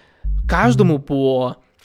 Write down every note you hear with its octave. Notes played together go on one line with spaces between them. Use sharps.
G1
A#1
C3